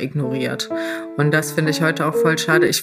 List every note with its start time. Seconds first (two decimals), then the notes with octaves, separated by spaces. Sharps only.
0.24 A3
0.70 E4
1.19 D3
1.66 C#4
2.13 A#3 A#4
2.52 F4